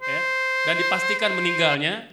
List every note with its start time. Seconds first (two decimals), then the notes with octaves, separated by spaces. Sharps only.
0.02 C5
1.19 C5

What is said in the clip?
ya. Dan dipastikan meninggalnya,